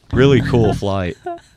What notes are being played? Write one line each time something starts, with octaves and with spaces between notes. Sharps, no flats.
E1 C#4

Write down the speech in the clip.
Really cool flight.